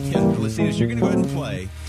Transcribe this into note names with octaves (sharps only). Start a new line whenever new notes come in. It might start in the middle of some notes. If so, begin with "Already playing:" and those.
Already playing: C#3
E3 G3 A#3
A2
E3 G#3
A#2
F#3 A3 C4
C#3